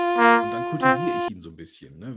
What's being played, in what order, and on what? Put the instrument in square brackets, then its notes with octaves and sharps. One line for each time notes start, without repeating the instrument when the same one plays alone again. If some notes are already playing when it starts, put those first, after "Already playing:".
Already playing: [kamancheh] F4
[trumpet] A#3
[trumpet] C4 [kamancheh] F4